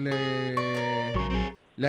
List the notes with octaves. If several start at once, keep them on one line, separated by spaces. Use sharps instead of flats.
G#4 D#6
D5 C#6
A#4 C#5
A#1 G#2 C#3 F#3 C#6
C4 G#4